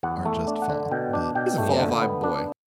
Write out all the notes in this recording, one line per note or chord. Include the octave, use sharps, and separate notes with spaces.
E2 F#5
A3
D4
F#5
D3
B2 G5
D4
B2 G5
A3
D3
B3
D4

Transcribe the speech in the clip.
are just fall but He's a fall Yeah. vibe boy.